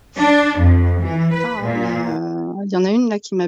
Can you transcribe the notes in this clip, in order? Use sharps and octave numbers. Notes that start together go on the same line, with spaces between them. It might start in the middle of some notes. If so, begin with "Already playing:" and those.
D4
F2
E3
B4
A#2